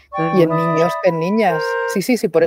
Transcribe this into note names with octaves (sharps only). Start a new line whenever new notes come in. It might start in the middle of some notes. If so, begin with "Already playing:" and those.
D5 G5 C#6
D5 E5 B5 D#6
B5
A#4 C5